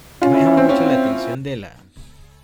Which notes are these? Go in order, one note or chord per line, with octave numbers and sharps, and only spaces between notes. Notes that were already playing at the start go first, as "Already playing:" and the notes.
C#4 F4
E4
E4
C4
C4 C#4